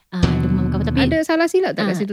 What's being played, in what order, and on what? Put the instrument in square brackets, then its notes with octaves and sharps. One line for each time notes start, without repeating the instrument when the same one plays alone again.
[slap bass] D#2 B2 D3 F#3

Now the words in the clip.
uh, demam ke apa tapi Ada salah silap tak kat Ah, situ?